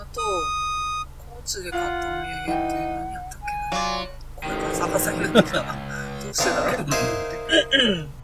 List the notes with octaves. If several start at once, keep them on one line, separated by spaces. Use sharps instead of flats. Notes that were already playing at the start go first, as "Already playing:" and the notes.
D#6
F4 F#5
E3 D#4 F#5 G5
G#5
F#3 F4 D5
A1 D#3 F3
C#2
B1 F2 D4 A#5 C6 C#6
A#3 D#4 G#4 C5 D#5 E5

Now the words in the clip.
あと、高知で買ったお土産って何やったっ。声がサガサになってきたな。どうしてだろう。